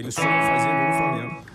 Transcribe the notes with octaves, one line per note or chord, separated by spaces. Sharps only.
E3 C#4